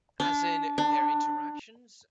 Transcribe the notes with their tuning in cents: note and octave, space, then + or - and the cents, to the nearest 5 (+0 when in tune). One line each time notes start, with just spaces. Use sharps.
D4 -25
D4 +20